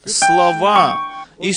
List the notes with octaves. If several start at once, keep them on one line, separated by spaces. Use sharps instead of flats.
G5
C#6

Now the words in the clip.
слова из